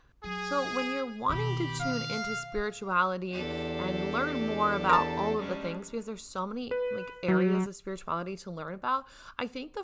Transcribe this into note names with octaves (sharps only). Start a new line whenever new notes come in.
F#3 G#4
B2 D#3 G4 B5
F5
E2 D4 G4 A4
A#4 A5
G3 G#3 C#4
B4
F#3